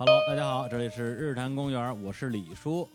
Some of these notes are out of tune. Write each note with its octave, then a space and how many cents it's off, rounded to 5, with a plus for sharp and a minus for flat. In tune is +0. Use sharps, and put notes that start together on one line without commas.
D#5 -10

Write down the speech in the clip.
Hello，大家好，这里是日坛公园，我是李叔。